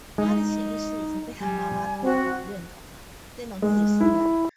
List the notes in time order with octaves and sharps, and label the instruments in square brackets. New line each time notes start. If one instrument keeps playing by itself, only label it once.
[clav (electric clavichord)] G#3 [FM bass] D#4
[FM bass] G3 [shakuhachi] G#5
[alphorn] C4 [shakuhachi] F#4
[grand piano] G#3
E4